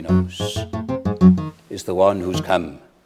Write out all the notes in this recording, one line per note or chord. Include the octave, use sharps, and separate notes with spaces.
F#2 F#3
G#2 G#3
A2 A3
A2 A3
C3 C4
G#2 G#3
F#2 F#3
D#3
D#3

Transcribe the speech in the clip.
knows is the one who's come